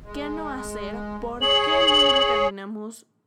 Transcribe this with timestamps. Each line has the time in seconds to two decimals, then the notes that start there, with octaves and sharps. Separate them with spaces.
0.04 G#3
1.42 G#4 C#5 F#7